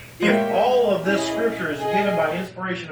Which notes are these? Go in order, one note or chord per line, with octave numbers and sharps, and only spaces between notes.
G#3
A#3 G4 C#5 E5 G5
C#4 E4 G#4 D#5
G#4 D#5 G#5